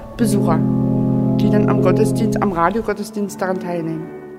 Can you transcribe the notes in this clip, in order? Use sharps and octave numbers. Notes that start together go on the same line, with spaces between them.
C3 F3 G#3